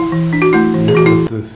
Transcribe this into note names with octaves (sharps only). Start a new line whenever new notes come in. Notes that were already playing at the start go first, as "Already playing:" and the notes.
Already playing: E4
E3
D4
F#4
A3 E4
E3
G#4
E3 F#4
E4